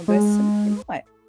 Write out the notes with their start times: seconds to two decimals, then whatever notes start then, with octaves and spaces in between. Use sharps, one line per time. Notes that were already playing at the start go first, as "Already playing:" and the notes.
0.08 G#3